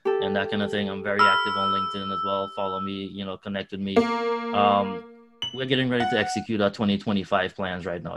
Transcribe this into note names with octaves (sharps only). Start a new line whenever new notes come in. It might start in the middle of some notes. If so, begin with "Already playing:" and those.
G4 A4
B5 E6 F6
A#3
F#7
F#5